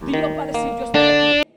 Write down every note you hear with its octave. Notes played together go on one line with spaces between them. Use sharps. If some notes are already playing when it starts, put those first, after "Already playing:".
Already playing: D#2
D#3
A#3
D3 D4